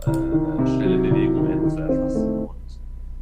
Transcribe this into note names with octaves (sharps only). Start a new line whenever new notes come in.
C2
D#3
C3
F#3
C2
D#3
D#3
C4
A3